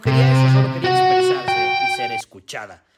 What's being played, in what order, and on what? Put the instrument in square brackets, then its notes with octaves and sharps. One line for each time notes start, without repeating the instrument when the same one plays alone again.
[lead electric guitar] C3
F#4 F#5
G5